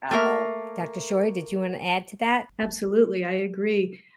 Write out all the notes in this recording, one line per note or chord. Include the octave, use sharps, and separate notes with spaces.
A3 A#3 A#4 E5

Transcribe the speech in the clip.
at all. Dr. Scheuer, did you want to add to that? Absolutely, I agree.